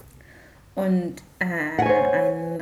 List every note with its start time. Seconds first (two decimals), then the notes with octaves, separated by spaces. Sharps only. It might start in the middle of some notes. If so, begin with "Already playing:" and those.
1.78 F#5
1.82 G#5
1.86 C#5
1.89 C5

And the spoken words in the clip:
Und äh, ein